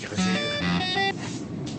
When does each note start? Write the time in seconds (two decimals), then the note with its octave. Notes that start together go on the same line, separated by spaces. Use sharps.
0.18 F#3
0.35 D5
0.61 F2
0.80 F#4
0.96 G4